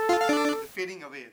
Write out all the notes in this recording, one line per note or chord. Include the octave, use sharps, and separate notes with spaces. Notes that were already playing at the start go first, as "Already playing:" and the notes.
Already playing: A4
F4 F5
F5
D4 D5